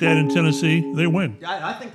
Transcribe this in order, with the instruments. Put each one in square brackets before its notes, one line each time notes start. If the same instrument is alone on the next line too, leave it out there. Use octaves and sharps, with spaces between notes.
[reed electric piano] C#4 G#4 A5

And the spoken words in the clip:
that in Tennessee, they win. I, I think